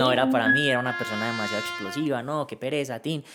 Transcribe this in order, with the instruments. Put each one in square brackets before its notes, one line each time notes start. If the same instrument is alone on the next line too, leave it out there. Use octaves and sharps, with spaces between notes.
[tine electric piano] C4
G#6
[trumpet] F4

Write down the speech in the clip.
No era para mí, era una persona demasiado explosiva, no, qué pereza, tin.